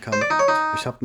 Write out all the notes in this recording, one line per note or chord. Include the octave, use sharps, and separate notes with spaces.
C5
D5
D#4
C#5
D#4